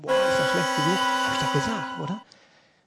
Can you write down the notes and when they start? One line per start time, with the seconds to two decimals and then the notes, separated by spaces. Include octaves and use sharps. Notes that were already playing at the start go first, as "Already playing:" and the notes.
0.09 C4 C#4 B4 C5 B5 G#6